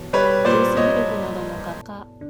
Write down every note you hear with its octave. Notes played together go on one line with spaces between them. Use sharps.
G3 B4 C#5
A#2 C5 D5
A#2 C#5 D#5